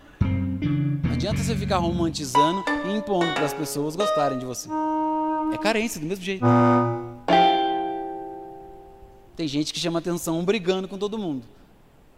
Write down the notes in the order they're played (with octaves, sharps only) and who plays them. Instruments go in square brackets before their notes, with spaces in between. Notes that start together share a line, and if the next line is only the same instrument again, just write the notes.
[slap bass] F#2 C4
C#3 E3 D4
E2 B2 D#3 A#3
C#2 F#2 A#2 C#3
[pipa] B5
D4
F#4
C#3
D#5
[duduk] D#4
[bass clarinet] A#2 [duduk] B3
[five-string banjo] F3 E4 F4 G4